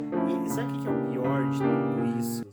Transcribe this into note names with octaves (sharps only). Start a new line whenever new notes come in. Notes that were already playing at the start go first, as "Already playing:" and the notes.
Already playing: D3 A3
F3 A3 C#4 E4
C#3
E3 A#3 D4 G4
C#3
E3 A#3 D4 G4
A#2